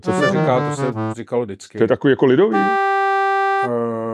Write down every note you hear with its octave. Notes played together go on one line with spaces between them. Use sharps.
F#3
D5
D#3
D3
C#3
A2
G4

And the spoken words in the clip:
Co to to, se znamená? říká, to se říkalo vždycky. To je takový jako lidový? Uh,